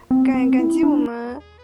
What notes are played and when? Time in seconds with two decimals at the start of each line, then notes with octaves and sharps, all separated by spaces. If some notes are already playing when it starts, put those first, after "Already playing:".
0.11 C4
0.34 C4
0.59 E4
0.83 D4